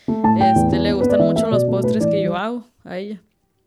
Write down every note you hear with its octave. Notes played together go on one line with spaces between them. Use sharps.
A3
A2 A5
A2 G5
E2
E2
B3
B3 B4
D5
E3 E5
A3 E5
B2 D5
A3
A2 B4
E3 D5
G3